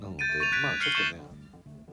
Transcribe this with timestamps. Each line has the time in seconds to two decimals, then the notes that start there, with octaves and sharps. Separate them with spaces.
0.19 G6 A6 D7 D#7
0.40 C#6 A6 D#7 F7
0.52 F#6 G#6 B6 D7
0.80 F6 C7 C#7 F#7 G7
0.95 C#6 G6 A6 C#7 E7